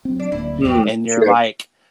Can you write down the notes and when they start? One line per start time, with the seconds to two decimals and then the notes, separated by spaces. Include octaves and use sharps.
0.05 F#3 C4
0.20 D4
0.32 D1 A#3 E4
0.65 E2 F#3 C4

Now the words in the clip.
Hmm, And you're like,